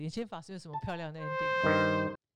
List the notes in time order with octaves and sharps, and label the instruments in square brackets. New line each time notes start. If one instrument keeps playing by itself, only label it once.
[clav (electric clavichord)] A5
[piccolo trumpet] C5
[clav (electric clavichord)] G2 D#3